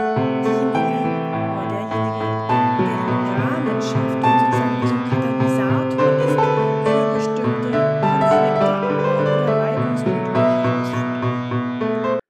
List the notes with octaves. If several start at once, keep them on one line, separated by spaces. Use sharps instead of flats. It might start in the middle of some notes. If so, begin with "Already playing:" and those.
Already playing: A3 F#5
C3
A3
E3 G5
E3
A2
A2
A2
A2
B2 A5
F#3
B2
C3
A3
C3
B2 A5
B2
B2
C3
C3
C3
D3 C5
B4
D3
A4
B4
A3
A3 D5
A3
B2
D3 E5
G3 A5
E5
D3 F#5
E5
G3 D5
B4
D3
B4
C5
D3
D5
A3 E5
B2
F#3
B2 E5
B2
B2
B2
B2
A3
C5